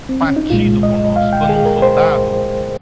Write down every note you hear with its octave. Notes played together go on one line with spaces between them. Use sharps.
C4
C#4
D#4
C2 A#2 G#3 F4
D#5
F5
G5
G#4
A#4
C5